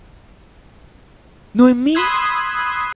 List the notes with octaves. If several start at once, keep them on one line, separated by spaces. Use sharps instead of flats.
B5 C6 D#6 E6 F#6 G#6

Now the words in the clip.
Noemí,